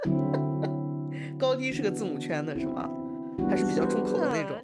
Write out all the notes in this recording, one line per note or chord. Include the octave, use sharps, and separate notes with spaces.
D3 F#3 C4 E4
E3 B3 D4 F#4
C4 E4
E3 G3 B3 D4 F#4
C5
G4 B4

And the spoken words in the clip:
高低是个字母圈的是吗？还是比较重口的那种？